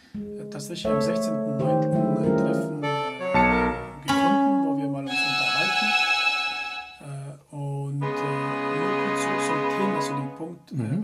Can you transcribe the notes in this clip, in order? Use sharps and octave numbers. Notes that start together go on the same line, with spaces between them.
G#3
A3 A4 C#5 E5
D#3 G4 C5
E3 F#3 G#3 A3 E4 E5
G3 C#4 F4 G#4 A#4
A4 D5 D6
F#3 C#5
B1 A5 C#7
A#4
C#4 B5
F#5 G#5 E6
C#3 G#3 B3